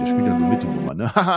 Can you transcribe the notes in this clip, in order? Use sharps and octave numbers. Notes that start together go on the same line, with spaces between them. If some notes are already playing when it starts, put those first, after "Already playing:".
Already playing: G3 B3
F3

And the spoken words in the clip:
Der spielt dann so mit die Nummer, ne?